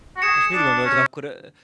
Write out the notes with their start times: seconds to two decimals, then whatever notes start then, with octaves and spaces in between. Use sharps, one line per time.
0.16 F#4
0.22 G#4 C#7 E7
0.54 D4
0.85 C#4